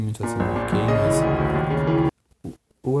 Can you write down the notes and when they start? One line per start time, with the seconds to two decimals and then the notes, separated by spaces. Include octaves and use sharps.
0.23 A#2
0.40 A#1
0.56 A#2
0.72 A#1
0.88 C#3 D#5
1.05 E3
1.22 D2
1.38 D2
1.54 D#2
1.70 C#3
1.87 E3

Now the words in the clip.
muito a cena do Kay, mas o